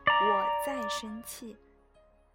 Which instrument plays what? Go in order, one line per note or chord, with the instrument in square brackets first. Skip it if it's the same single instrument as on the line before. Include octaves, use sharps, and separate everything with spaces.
[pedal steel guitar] D5 A#5